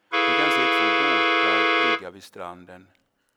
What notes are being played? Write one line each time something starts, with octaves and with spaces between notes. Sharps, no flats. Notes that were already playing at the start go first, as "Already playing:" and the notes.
E4 G#4 A4 B4 F5 C#6